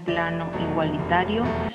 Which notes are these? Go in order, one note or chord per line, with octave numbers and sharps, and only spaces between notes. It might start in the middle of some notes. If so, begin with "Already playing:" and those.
F1 D5 E5
E2 B2 F#3 A3
F1
E2 B2 F#3 A3